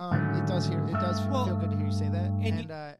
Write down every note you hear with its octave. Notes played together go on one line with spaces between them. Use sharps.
G#2 D3 D#3 F#3 A3 C#4
G2 A3 E5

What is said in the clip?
um, it does hear it does Well, feel good to hear you say that. and And, you- uh,